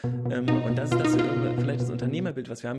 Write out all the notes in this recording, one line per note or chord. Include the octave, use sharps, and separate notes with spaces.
B2
B2
B2 D#4
B2
B2 F4
D#4
B2
F4
B2
B2
B2
B2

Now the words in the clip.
Ähm, und das ist das äh, vielleicht das Unternehmerbild, was wir haben.